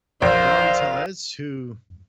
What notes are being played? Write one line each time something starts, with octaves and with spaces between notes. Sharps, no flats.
A#1 C5 F5